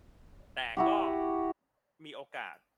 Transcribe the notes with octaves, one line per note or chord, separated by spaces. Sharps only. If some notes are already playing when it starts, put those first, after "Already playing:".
E4 F#4 G4